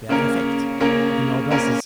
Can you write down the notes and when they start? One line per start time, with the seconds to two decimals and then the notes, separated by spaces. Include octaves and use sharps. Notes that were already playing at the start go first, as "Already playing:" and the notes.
0.09 C#3 A#3 C#4 A#4
0.80 C#3 A#3 C#4 A#4
1.51 C#3 A#3 C#4 A#4